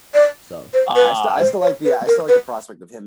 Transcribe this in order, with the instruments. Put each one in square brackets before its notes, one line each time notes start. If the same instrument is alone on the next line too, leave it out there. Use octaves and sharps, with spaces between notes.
[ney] D5
C5
B4
C5
C#5
B4
A#4
B4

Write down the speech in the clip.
So I, still, I Uh, still like the I still like the prospect of him